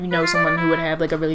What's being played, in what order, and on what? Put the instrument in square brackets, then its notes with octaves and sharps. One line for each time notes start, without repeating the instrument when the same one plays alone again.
[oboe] B4
F4
D5
D5
E4